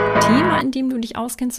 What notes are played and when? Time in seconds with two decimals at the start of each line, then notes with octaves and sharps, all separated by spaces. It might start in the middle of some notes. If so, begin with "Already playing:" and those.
Already playing: A1 A2 G#3 G#4 B4
0.15 A1 A2 G#3